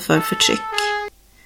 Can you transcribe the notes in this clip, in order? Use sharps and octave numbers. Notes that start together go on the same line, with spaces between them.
A4
A4
G#4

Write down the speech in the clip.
för förtryck.